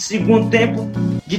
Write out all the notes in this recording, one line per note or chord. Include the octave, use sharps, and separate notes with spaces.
A#2 F3 G#3 C#4
A#2 F3 G#3 C#4
A#2 F3 G#3 C#4